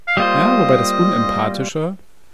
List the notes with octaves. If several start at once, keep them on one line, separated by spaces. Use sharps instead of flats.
F5
G3 A#3 F4 C5 D#5